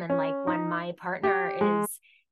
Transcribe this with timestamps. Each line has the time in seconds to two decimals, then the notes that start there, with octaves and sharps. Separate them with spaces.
0.10 C#4
0.47 D#4
1.23 G4
1.61 G#3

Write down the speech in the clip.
And like when my partner is